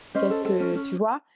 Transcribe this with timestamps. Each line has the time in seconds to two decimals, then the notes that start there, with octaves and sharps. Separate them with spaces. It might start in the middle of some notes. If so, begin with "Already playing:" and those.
0.15 C#4 C5 D#5
0.30 A4
0.45 A4
0.60 C#4
0.75 C#4